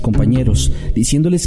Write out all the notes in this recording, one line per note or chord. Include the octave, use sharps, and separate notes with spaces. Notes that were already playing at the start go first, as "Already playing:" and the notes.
C#3 C#4
C2 A#2